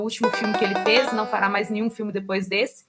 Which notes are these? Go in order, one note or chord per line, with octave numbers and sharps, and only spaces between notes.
B4
G4
G4
F#4
G4
F#4
D4
C#4
B3